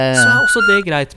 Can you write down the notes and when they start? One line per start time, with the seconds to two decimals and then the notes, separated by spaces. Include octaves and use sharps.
0.17 F#6
0.59 F6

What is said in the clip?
så er også det greit.